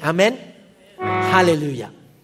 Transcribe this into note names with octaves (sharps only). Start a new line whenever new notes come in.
G#2 E3 F#3 F#4